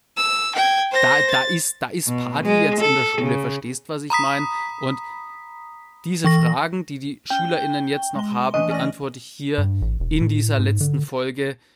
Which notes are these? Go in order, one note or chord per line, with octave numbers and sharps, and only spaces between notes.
E6
G5 G#6
C5 A#6
A6
B2
G#3
A4
C#3
A#5 B5 D#6 B6
E3 C#6 A#6
C#4 G5
G#3 G7
E3 A3 D4 D#5
C#4 D5 A#6
G2
A1
E1
A2
G#2
D3